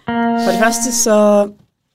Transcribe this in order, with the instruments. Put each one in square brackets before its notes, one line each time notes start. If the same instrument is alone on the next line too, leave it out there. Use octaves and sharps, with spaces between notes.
[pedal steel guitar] A#3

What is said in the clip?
for det første så